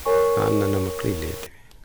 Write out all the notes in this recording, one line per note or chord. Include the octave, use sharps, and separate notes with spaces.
A#4 C#5 G#5 C#6